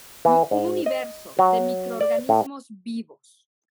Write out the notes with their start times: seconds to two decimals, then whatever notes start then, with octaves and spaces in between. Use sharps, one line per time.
0.25 E3
0.51 G#2
0.86 D#5
1.39 F#3
2.01 D5
2.29 A2